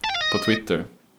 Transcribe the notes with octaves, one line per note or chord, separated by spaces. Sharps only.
A5
G5
F5
D#5